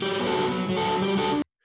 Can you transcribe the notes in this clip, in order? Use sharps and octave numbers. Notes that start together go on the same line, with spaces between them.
F#3 G4
B3
F#4 A4
F#3
F#3
F#3
F#4 A4
F#3
G3 G4
D4 F#4 A4